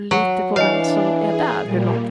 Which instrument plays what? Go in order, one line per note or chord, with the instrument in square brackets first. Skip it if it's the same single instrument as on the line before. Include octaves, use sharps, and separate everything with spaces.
[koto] F#3
[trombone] E3 [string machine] D4 [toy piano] C#5 D#5 G#5 [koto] F5
[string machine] G#4
A#2 G3 A#3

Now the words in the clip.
lite på vem som är där, hur långt